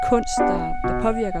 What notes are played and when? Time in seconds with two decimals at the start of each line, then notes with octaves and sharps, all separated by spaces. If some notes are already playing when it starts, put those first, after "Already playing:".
Already playing: F#5
0.37 B3 D4 G4
0.84 B2